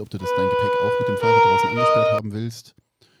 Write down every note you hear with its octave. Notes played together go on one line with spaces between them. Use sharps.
B4
A#4
D#5